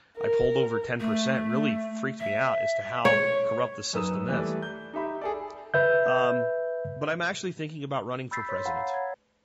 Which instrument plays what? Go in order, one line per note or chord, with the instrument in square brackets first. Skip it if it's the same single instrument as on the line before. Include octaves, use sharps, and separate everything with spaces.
[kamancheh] A#4
[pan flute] A3
E5
[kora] C#5
[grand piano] F#2 D#4 B4 D#6 E6 E7
E3 G3 A3 D5
G6
D#4 G4 E5 B5
G#4 A4 D5
[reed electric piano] B4 E5 G6
[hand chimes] B5 E6 G6 A6 B6 C7
C#5 C6
C#5 F5 F#5 A#5 B5
G#6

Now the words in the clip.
I pulled over 10% really freaked me out as to how corrupt the system is. Um, but I'm actually thinking about running for president.